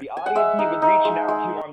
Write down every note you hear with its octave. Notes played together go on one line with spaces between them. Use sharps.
G#5
F#5
G#3 E5
D#4
D#4
G#3
G#3